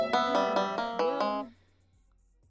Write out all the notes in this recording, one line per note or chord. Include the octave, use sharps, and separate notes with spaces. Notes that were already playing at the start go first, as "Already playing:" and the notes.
Already playing: E5
B3
G3
G3
A#3
E3
G#3